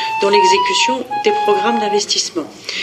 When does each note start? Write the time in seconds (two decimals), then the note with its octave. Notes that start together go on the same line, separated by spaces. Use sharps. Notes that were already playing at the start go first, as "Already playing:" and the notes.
Already playing: A5
0.31 A#5
0.56 B5
0.79 A#5
1.10 G#5
1.25 G#5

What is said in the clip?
dans l'exécution des programmes d'investissement.